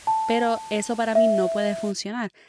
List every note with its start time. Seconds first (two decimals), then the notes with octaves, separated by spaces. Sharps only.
0.07 A5
1.15 E5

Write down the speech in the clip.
pero eso para mí no puede funcionar.